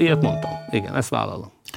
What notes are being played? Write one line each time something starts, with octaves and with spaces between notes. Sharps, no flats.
D#3
E5
G#5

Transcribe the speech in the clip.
Ilyet mondtam. Igen, ezt vállalom.